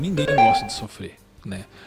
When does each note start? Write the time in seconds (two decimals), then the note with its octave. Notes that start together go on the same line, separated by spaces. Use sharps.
0.17 C5
0.28 C#5
0.38 G5